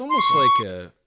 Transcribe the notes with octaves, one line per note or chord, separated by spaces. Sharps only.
C6
C#6